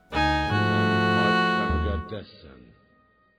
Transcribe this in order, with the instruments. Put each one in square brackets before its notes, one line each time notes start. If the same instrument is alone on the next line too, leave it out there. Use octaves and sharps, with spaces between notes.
[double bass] D2 [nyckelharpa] D#4 G#5
[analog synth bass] G#2 [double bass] F3 A3 [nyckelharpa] F#4
[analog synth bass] D#2